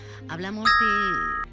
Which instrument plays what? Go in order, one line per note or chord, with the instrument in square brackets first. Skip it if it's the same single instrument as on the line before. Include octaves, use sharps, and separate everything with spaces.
[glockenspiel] D#6 E6 G#6 A#6